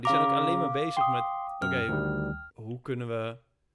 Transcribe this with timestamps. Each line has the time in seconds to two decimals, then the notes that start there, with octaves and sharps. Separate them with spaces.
0.05 C#3 F5 A#5 D6
0.97 G5 C6 D#6
1.62 F#2 F6
1.88 D2 D#3 G3